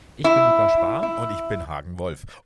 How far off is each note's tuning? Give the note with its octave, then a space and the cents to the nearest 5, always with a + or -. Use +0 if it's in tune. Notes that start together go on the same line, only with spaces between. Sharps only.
E4 +5
E4 +5